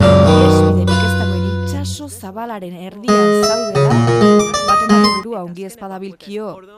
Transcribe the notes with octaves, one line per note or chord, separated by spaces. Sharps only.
C#2 F#2 A#2 F5
B2 D#3 B3
F4 B4
G#3
E5
C#3
A#2
A#2
G#3
D6
D5
D#5
G#3
C6